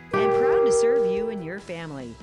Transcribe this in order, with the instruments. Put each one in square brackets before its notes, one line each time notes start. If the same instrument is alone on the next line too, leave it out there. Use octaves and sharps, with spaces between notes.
[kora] G4 [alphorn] A#4